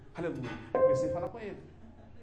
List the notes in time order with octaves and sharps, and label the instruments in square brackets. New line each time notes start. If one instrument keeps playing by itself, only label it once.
[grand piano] C5